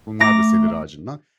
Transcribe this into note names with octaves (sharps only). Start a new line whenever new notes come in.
A3 A#5 D6 A#6